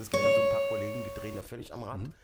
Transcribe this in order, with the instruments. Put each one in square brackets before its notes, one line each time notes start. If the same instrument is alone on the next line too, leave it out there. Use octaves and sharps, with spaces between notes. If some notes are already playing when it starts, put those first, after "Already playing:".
[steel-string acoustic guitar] C#5